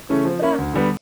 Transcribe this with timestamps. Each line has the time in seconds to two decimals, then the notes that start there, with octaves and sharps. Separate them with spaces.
0.09 C#3 E3 A3 C#4
0.25 F3
0.42 A#3 C#4
0.58 D2
0.74 D3 G3 B3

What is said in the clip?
acostumbrada.